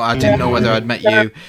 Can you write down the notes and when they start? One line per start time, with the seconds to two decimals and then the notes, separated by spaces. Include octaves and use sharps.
0.15 C3
0.22 G#2
0.29 C#3
0.36 F2
0.44 B2